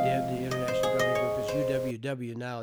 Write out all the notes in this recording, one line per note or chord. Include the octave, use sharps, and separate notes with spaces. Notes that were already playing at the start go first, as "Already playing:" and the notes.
Already playing: C3 F3 G#3 D#5 F5
D#5
C5
G#4
D#5
C#5
C5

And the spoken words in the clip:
did. The International Governing Group is UWW now.